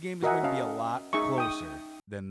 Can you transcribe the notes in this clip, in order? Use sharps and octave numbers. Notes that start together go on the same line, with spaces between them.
F#4 A#4 D#5 E5 F#5 G#5
C#4 D#5 F5 A5
D#4 G#4 E5 C#6
G5 D#6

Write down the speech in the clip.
game is going to be a lot closer than